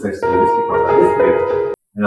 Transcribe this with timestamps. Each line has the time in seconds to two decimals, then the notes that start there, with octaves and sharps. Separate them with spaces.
0.23 A#4
0.33 A#4
0.69 G#4
0.74 A#4
0.89 G#4
1.04 A#4
1.20 B4
1.35 A#4
1.50 G#4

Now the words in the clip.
festival is because I live here and